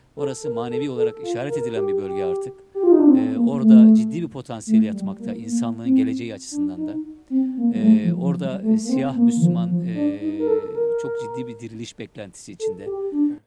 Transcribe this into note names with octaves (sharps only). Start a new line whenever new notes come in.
A4
A#4
A4
A4
F4
A#4
G4
G4
G4
F4
D#4
D4
C4
A#3
A3
A3
G3
A#3
A#3
C4
D4
D#4
C4
A#3
G3
A3
F3
F3
G3
A3
A#3
C4
A#3
D#3
F3
F3
D4
D#4
A#4
A4
A#4
A4
G4
D4